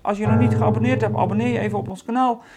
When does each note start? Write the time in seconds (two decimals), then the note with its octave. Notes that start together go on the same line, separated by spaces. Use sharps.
0.24 G#2 B2 A3